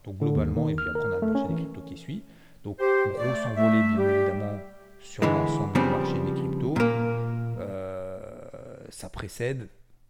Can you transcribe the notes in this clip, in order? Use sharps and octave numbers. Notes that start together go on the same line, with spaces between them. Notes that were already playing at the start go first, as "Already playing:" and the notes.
D3
D#2
D#3
F6
A#4
A3
C#4
E3
G4 C5
A3 D5
A3 E5
G3 G4
D3 E3 G#3
C#3 F3 G3 B3 C4 D4
A#2 A#3